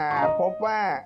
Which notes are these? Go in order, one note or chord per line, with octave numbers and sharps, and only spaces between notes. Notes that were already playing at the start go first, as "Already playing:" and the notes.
C#6
A#5
D#5